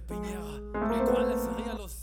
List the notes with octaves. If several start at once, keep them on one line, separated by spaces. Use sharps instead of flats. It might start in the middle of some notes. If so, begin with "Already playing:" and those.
G#3
G#3
A3
A#3
C4
B3
A3